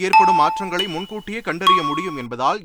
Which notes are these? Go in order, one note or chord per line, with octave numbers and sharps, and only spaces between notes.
A5
F#7
C#6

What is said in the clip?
ஏற்படும் மாற்றங்களை முன்கூட்டியே கண்டறிய முடியும் என்பதால்